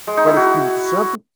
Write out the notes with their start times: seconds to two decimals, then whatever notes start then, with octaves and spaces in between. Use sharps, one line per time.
0.07 G#3
0.17 D#4
0.27 E4
0.36 F#4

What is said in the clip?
para o Espírito Santo